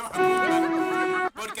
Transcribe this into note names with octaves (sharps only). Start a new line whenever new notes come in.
F#4
E4
F#4